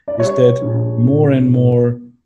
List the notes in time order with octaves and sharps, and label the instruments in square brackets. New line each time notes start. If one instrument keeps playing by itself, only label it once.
[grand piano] D5
G3 C#5
A#1
A#1
A2